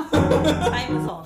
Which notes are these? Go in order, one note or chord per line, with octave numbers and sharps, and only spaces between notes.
F1 F2 D#3 F#3 C#4
D#3 F#3